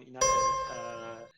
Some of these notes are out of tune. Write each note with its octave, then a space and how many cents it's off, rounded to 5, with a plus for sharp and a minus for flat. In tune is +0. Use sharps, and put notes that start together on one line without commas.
C5 +20